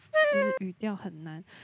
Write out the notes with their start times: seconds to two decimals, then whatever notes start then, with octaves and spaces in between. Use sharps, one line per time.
0.14 D#5
0.24 D5
0.33 C#5
0.42 C5